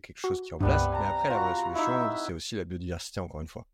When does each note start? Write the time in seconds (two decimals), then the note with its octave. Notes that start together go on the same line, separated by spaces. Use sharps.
0.24 F#4
0.60 C#2 G2 C3 G3 B3 B4
0.95 A5 A#5
1.30 F4 F#4
1.75 D#4 E4 E5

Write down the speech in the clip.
quelque chose qui est en place. Mais après, la vraie solution, c'est aussi la biodiversité, encore une fois.